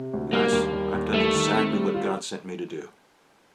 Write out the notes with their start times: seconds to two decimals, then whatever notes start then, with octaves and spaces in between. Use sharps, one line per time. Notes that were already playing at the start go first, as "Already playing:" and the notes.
Already playing: C3
0.14 D2
0.33 G3 A#3
0.53 D#2
0.73 G3
0.94 D#2
1.14 G3 A3
1.34 D#3
1.54 C4
1.74 G3
1.94 F4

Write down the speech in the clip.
Guys, I've done exactly what God sent me to do.